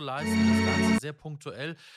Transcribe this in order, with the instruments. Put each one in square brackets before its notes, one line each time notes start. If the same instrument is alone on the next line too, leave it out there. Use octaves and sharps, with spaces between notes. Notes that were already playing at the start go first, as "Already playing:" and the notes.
[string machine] F#2 A3 A#5 A#6 C#7